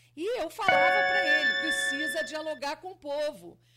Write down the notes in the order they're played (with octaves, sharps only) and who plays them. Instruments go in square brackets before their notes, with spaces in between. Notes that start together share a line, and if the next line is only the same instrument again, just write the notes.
[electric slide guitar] C#5 F#5 [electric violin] A6